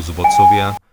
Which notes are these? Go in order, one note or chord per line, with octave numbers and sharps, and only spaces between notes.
G#5